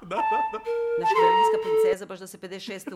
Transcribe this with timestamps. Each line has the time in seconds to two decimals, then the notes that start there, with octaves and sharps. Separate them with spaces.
0.17 A#5
0.20 A5
0.66 A#4
1.03 A5
1.10 G4
1.15 A4 A#5 C6
1.63 A4